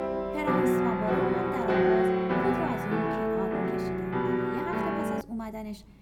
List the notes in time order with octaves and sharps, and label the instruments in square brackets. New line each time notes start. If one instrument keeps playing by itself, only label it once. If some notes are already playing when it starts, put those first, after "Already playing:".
Already playing: [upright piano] G3 C4 E4
E2 B2 F#3 C4
E2 B2 G3 C4 F#4
A2 F#3 C4 F#4
E2 C3 E3 B3
E3 A3 E4 A4
E2 C3 F#3
B2 G3 B3
G2 E3 A3